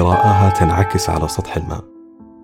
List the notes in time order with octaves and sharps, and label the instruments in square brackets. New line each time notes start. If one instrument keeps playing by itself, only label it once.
[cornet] A4 [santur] G5 G#5